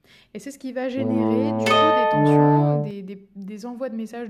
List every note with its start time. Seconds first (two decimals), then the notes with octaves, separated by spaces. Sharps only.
0.99 A2
1.66 A4 D#5
2.14 D3